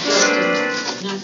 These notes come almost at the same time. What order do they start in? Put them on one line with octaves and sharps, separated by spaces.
D4 A#3 C4 A3 B4